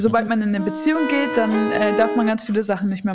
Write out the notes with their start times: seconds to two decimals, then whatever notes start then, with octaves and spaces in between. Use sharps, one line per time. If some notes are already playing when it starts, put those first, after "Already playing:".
0.57 D#4
0.96 B4
1.51 G#4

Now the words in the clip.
Sobald man in eine Beziehung geht, dann äh, darf man ganz viele Sachen nicht mehr